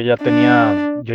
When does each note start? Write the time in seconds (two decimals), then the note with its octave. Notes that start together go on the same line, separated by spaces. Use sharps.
0.23 D4